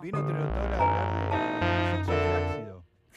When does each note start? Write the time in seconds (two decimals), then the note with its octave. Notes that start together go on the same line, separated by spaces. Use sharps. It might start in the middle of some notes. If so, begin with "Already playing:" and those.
0.13 A1 D3 G4 A4
0.50 B1
0.79 F#2 B4 G#5 A#5
1.31 D#4 E5 A5
1.61 F#2 F3
2.08 F2 D3 F4 A4 A#4 E5